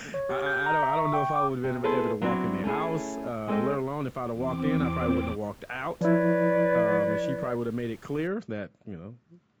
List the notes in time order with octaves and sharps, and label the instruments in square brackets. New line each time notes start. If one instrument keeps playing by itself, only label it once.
[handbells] C#5
G4
G6
A#5
E5
C#6
G5
D6
[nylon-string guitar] C3
B3 E4 G#4 A4 B4 C5
F#3 B3 C4 D4 E4 F#4
A3 C#4 E4 G#4
G#3 C4 A4 C5 D#5 G5
[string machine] E2 C4 D6
[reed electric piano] F3 E4 [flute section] B4 C#5 D5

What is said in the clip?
I, I don't I don't know if I would have been able to walk in the house, uh, let alone if I'd have walked in, I probably wouldn't have walked out. Um, and she probably would have made it clear that you know,